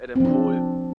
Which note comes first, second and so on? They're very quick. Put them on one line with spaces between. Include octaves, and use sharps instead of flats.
C4 F3 D4